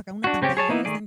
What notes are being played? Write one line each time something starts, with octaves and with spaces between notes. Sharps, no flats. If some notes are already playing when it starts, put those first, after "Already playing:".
D4 F#4
C#3 C4 C#4 G4
G#4 C#5 A5
A#3 B3 D#4 E4
D#3 A3 G#4 D5